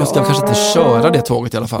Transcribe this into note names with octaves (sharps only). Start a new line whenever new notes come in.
G3
G#3
A#3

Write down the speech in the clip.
Man ska kanske inte köra det tåget i alla fall.